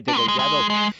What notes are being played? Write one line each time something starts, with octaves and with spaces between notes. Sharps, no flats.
D4
G#3
G#3
G#3
G#3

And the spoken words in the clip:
degollado.